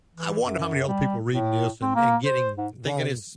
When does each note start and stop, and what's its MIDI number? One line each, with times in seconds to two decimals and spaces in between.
0.15 0.38 52
0.44 0.86 42
0.88 1.15 55
1.32 1.68 45
1.82 1.90 60
1.95 2.16 58
2.25 2.50 72
2.58 2.67 44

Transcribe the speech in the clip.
I wonder how many other people are reading this and, and getting Thinking wrong, it's-